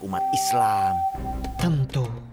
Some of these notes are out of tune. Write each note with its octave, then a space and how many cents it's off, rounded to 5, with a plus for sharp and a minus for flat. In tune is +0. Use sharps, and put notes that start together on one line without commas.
G5 -25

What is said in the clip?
umat Islam. Tentu,